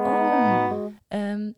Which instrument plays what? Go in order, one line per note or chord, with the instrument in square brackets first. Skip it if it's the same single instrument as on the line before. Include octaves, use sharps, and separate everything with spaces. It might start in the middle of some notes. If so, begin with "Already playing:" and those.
Already playing: [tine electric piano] G#3 [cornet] B3
[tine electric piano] D#4
D#4
F#4
G#3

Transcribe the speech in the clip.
oom. Mm.